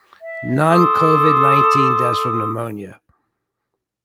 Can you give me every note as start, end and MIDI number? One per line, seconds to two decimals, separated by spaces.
0.23 0.59 76
0.69 2.51 69
0.69 2.51 84
0.69 2.51 86
0.69 2.51 87